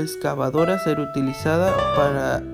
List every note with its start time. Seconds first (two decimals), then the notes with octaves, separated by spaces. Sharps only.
0.58 E5
1.67 C#5
1.78 D5
1.94 C#5